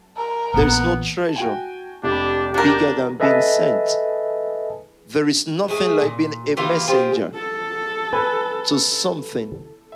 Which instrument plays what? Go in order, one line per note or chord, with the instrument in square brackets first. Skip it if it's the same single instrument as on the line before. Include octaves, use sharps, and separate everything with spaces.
[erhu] A#4
[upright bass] A#1 E3 [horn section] B3
[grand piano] F#4 G5 G#5
[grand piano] F1 [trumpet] D4 [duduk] G4
[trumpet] D4 [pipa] F#4 A#4
[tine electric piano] A4 B4 D#5 E5 G#5 A5
[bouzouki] G#3 A3 G#4
A#2
E3 A#3 F4 G4
F4 G4 G#4 C5
[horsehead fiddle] A4
[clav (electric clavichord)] B4 G#5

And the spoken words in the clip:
There's no treasure bigger than being sent. There is nothing like being a messenger to something